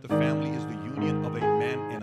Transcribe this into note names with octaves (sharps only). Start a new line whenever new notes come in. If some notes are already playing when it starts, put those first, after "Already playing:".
G#2 D#3 D5
G#2 D#3
G#4